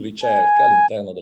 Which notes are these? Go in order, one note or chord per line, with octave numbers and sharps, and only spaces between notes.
G#5